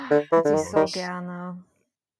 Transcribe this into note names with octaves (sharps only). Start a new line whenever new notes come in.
D3
E3
D3
D#3
D#3